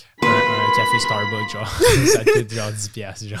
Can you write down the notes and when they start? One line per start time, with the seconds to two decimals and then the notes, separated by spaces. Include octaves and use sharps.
0.22 A#3 B4 B5 C6